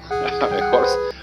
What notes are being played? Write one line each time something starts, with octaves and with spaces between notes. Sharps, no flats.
G#4 F#5
G#4
G5
F#5
C5
B4